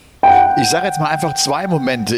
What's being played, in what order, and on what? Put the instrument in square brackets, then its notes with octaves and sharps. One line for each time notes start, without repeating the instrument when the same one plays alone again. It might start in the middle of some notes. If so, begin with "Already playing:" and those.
[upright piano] F#5 G5